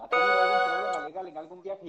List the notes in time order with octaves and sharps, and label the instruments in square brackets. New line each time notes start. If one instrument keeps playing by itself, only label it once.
[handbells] B4 D#6 C#7 [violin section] C#5 F#5